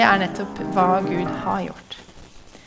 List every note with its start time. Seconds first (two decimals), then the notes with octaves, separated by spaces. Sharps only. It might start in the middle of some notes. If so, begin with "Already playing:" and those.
Already playing: G#3
0.12 E2 C#3 E3
0.34 C#2
0.58 C3 D#3
0.80 C#2 G3
1.03 C3 D#3
1.26 A#1